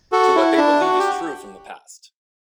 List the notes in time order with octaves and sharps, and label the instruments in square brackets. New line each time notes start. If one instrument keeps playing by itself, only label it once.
[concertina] F#4 A4
E4
D4
F#4
G4